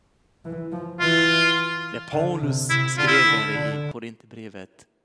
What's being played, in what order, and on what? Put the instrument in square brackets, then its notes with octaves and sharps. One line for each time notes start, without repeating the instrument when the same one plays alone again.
[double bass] E3
F3
[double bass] E3 [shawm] F4
[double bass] D3
C3
[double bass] C3 [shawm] E4
[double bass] D3 [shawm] F4
[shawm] E4
[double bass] D3
D3